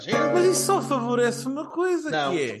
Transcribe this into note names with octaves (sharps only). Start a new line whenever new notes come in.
C#3 A#3 C#5 D5 F5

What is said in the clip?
gente? Mas isso só favorece uma coisa, Não, que é.